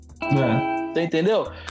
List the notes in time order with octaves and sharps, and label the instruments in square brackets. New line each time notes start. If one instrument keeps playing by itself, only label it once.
[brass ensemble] C#3 G5 [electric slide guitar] E4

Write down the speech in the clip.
É. Você entendeu?